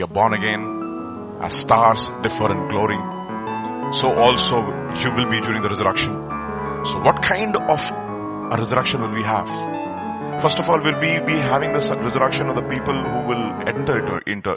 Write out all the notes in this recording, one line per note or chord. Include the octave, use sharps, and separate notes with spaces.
G#3
F#3 D6
E4 D6
A2 D6
B3 E6
F#2
G#3
G#1
C#3
A3 C#6
B2 B5
B2
E4 G#5
D3 B5
C#4
B5
E2
B5
F#3
F#3 B5
A2
A2 A5
B3
C#3 B5
D2
D2 C#6
F#3
C#3
E2
E2
E3
A3 D6
B2 E6
B2 D6
E4 E6
D3 D6
D2
D2 D6
G#3
B5
D3 C#6
D2 B5
D2 G#5
F#3 F#5
A2 F#5
A1
F#5
A1
G#5
G#3
G#2 C#6
G#1
G#1 D6
G#3
F#3 D6
A2
C#6
A2
B5
A3
E3 G#5
D4
A5
F#2
A3 G#5
D3
F#5
F#2
E5
F#2
G#3
C#3 D5
B3
C#2 D5
G#3
C#3 E5
A3
C#2
E3
C#3
D2
D2
F#3
D3 F#5
B3
F#2
G#3
C#3 A4
E2 G#4